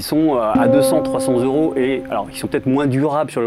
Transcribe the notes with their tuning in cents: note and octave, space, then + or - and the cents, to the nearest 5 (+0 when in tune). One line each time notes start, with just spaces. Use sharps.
C4 +25